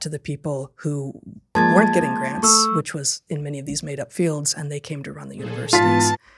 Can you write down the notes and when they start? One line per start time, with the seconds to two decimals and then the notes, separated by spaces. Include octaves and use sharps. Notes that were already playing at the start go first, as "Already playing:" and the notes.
1.55 F3 G#3 A#3 A5 G#6 A6
2.43 A3 C#6 E6
5.36 A#2 G#4 A4
5.73 G#2 E3 B3 F4 A5 B6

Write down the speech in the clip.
to the people who weren't getting grants, which was in many of these made up fields, and they came to run the universities.